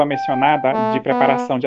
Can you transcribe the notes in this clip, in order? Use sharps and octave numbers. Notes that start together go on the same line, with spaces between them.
G5
A3
B3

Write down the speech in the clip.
a mencionar, da, de preparação de